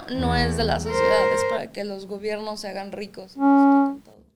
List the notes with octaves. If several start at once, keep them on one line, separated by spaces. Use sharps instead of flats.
E2
A#4 C5
C#4